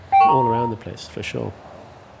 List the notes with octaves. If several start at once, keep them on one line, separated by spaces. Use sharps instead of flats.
G5
C#6
A#5